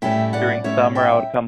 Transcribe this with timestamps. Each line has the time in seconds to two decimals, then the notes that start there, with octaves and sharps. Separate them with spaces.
0.02 A2 G3 C#4 E4 E5 G5
0.33 D5 F#5
0.64 A2 G3 C#4 E4 C#5 E5
0.95 E5 G5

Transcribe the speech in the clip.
During summer, I would come